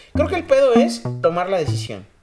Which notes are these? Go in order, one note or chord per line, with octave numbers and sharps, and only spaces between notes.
F2
A#3
B2
E6
A2